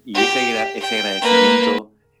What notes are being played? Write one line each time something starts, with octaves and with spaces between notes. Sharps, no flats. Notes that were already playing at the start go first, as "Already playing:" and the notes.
G4
G5
A#3 B4